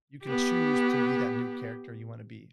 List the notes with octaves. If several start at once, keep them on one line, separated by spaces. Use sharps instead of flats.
B3 G4